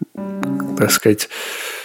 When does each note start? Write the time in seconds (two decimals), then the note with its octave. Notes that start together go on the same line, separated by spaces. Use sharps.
0.17 G3
0.42 C#3
0.66 G3